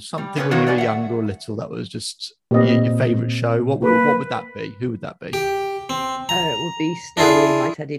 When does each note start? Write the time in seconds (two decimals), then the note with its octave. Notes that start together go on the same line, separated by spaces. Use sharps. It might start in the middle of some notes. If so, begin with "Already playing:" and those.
0.18 G3
0.37 B2 B3 C#4 F#4 B4
0.51 D#3 E3 F#3 A#3 D#4 F#4
0.67 F#3 D5 G#5
0.78 E5 F#5
2.51 A#2 C4 G4 B4 D#5
3.82 A#3 B4
5.33 G4
5.89 C4
6.29 A#5
7.17 D4 E4 F4 G#4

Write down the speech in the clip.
something when you were younger or little that was just your, your favorite show? What would, what would that be? Who would that be? Oh, it would be Snowy, my teddy